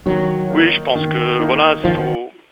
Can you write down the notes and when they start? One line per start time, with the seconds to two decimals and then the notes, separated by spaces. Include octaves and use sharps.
0.06 D#3 F#3
0.50 A#3 D#4
0.95 D#3
1.40 A#3 D#4
1.85 D#3 F3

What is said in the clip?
Oui, je pense que voilà, il faut,